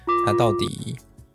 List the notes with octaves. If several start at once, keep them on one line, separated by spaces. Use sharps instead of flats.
F4 D6
F4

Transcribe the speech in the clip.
它到底